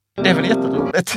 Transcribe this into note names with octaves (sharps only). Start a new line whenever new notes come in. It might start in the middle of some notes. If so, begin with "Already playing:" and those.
C3 F3 G3 A#3
C3 F3 A#3
F3 A#3 C#4